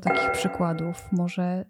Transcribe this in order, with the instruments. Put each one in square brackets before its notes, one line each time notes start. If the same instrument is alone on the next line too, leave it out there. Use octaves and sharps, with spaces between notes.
[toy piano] B4 G5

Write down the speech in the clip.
takich przykładów. Może